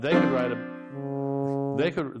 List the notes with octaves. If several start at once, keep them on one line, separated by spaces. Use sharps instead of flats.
F3 C4 D4
C#3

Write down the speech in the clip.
They could write a. They could.